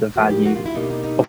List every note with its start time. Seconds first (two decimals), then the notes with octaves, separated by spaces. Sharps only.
0.16 A2 F3 A#3 F#4
0.30 G4
0.46 F#4
0.56 F4
0.66 E4
0.75 B2 G3 A#3 D#4
0.90 D#4
1.04 D#4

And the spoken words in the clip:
the value of